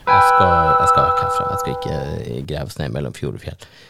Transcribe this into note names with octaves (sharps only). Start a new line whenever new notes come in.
B4 G5 G#5 E6